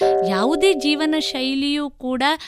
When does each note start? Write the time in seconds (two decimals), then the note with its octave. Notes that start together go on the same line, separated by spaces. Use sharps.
0.01 G4 C#5 D#5 F#5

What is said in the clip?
ಯಾವುದೇ ಜೀವನ ಶೈಲಿಯೂ ಕೂಡ